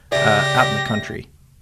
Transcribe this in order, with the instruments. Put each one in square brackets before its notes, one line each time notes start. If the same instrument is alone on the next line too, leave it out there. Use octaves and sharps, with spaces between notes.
[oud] C#3 D5 [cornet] G4 [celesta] E5 [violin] A#6